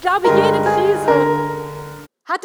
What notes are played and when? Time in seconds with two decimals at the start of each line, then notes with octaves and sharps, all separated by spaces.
0.25 G2 D3 G#3 A#4
0.66 G#4
1.08 D3 A#4